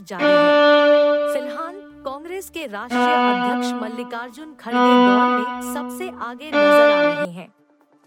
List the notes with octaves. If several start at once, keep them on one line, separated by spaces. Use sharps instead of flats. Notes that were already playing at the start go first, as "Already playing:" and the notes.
D4
B3
B3
D4